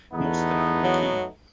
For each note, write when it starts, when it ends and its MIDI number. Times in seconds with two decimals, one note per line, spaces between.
0.14 1.10 40
0.14 1.30 57
0.14 1.30 59
0.14 1.30 63
0.84 1.25 54